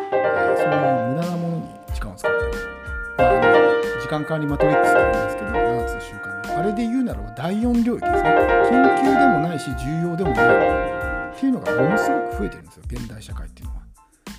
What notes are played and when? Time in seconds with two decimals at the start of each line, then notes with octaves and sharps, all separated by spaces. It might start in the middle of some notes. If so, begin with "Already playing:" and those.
Already playing: G4
0.12 G4 C5
0.24 A#4 D5
0.36 F4 A#4
0.48 G4 C5
0.59 C5 F5
0.72 D5 G5
0.83 C5 F5
2.24 A#4 D5
3.19 C5 F5
3.30 G4
3.42 F4 A#4
3.54 A#4 D5
4.60 G4 C5
4.72 F4 A#4
4.84 F4 A#4
4.95 G4 C5
5.54 F4 A#4
6.49 F4
8.02 F4
8.13 G4
8.25 F4 A#4
8.36 G4 C5
8.48 F4 A#4
8.60 G4
8.72 F4
8.84 G4
9.06 G4
9.15 F4
10.25 G4
10.37 F4 A#4
10.49 G4 C5
10.60 C5 F5
11.66 A#4 D5
11.78 G4 C5
11.90 F4 A#4
12.02 F4 A#4